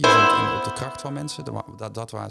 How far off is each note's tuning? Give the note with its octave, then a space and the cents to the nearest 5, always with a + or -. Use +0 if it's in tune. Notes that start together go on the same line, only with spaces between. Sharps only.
B3 +0 E4 +0 C5 +0